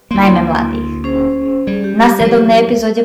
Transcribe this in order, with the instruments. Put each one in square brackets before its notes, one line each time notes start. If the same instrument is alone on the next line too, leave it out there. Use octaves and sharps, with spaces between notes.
[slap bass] D2 A#3 [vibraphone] E4 C6
[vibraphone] C#4 G#4 C5
[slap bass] G3 [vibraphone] G#4
[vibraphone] G4
[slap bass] E3 F#3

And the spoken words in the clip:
najmä mladých. V nasledovnej epizóde